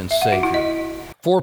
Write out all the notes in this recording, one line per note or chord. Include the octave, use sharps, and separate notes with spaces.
E5
F#5
F#4
E4
D#5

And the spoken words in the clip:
and Savior. Four